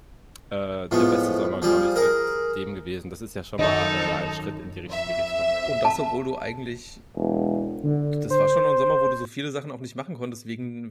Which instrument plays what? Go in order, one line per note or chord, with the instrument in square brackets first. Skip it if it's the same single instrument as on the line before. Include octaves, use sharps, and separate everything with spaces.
[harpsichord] A2 F3 G#3 B3
F3 G3 G#4
G#4 A#4
[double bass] F#2 [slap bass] D#3 [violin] D#4 A4 [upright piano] D#5
[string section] F2 E5
[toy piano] A5
[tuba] E1
[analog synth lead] D3
C5